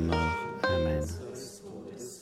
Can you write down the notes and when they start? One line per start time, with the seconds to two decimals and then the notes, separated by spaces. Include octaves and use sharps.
0.12 A#4
0.64 C5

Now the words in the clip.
mort. Amen.